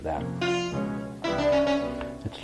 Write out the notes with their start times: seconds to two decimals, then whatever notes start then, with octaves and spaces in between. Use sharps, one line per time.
0.14 F2 C3 F3 A#3 C#4
0.41 F4
0.70 C#2 B2 G#3 C#4
1.24 C2 C3 E3 G3 B3 E4
1.38 D4
1.52 C#4
1.67 C#4
1.79 C2 B2 G3 B3